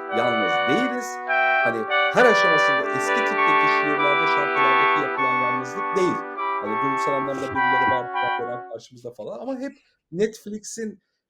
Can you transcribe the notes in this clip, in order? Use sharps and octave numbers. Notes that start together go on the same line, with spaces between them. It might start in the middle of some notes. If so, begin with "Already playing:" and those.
Already playing: B3 E4 G4
D5 F#5
B3 F#4
E5 G5
C#4 G4
D5 F#5
B4 D5
A3 D4 G4
B4 D5
A5 C#6
B3 E4 G4 B5 D6
A5 C#6
B3 D4 G4 A5 C#6
A5 C#6
C#4 E4 G4 B5 D6
A5 C#6
C#4 F#4 G5 B5
G5 B5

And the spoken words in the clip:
Yalnız değiliz. Hani her aşamasında eski tipteki şiirlerde, şarkılardaki yapılan yalnızlık değil. Hani duygusal anlamda birileri vardı her dönem karşımızda falan ama hep Netflix'in